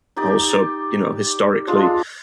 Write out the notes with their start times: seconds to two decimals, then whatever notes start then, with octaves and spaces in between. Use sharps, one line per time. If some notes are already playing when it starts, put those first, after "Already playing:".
0.16 D#4 G4 D5
1.67 G#3 D4 F4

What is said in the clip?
also, you know, historically,